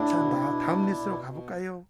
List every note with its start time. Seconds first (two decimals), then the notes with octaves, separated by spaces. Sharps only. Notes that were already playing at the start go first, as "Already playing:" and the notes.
Already playing: A2 D4 E4
0.13 B2
0.41 B2
0.69 B2
0.97 B2
1.25 B2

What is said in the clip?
자, 나 다음 뉴스로 가볼까요?